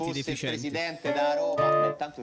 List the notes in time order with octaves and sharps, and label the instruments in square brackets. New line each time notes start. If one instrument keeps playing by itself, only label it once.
[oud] C#4 D4
[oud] D3 F4 [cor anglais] D#5